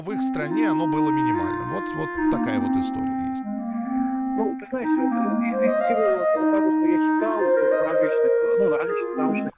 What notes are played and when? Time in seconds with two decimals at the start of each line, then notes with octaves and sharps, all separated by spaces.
0.09 C4
0.41 F4
0.51 D#4
1.34 F4
2.18 D#4
2.32 A#3
2.46 C4
2.60 C4
3.44 G#3
3.57 A#3
3.72 A#3
3.86 C4
4.83 D#4
4.97 C4
5.11 A#3
5.25 G#3
5.39 A#3
5.52 C5
5.67 D#5
5.80 F5
5.94 D#5
6.15 D#5
6.36 D#4
7.20 F4
7.41 C5
7.56 A#4
7.61 C5
7.72 D#5
7.83 D#5
7.93 C5
8.03 A#4
8.87 G#4
9.00 F4
9.15 C4
9.28 G#3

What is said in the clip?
в их стране оно было минимальным. Вот, вот такая вот история есть. Ну, ты знаешь, вот из, из всего того, что я читал в различных, ну, на различных научных